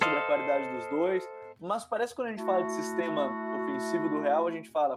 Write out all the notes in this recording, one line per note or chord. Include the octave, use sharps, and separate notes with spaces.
A4 C5 D#5 F5
A3 E4 F#4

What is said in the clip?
sobre a qualidade dos dois. Mas parece que quando a gente fala de sistema ofensivo do Real, a gente fala,